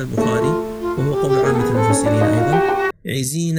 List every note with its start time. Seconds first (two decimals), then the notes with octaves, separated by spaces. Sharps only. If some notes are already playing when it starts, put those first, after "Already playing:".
0.17 A3 F#4 A4
0.39 F4
0.80 F4
0.95 F#4
1.11 G4
1.27 G4
1.43 A#3 G#4 A#4
1.53 A4
1.59 B3 G#4 B4
1.74 C4 A4 C5
1.90 C#4 C#5
2.06 D4 F#4 D5
2.21 D#4 D#5
2.37 F4 F5
2.52 G4 G5
2.68 G4 G5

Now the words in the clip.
البخاري وهو قول عامة المفسرين أيضا عزين